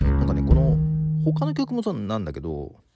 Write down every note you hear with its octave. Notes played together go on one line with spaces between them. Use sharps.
C#2
D#3